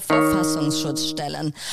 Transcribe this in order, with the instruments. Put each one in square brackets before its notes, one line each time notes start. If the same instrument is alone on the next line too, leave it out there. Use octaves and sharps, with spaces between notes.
[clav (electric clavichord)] D#3 C#5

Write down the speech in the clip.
Verfassungsschutz stellen.